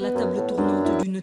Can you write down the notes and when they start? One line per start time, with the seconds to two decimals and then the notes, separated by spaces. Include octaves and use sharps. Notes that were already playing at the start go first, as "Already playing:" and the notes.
Already playing: B3
0.15 F#2
0.36 A2
0.51 E2
0.58 F#2 D4
0.85 E4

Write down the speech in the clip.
la table tournante d'une